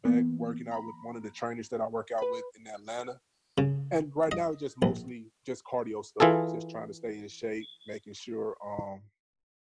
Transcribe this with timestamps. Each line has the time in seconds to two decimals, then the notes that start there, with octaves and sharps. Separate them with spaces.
0.05 E3 A#3 B3
0.71 A#5 B5
2.18 B4 B5
3.58 C#3
4.31 D#5
4.82 A#1
6.20 E3 F4 G#4 A4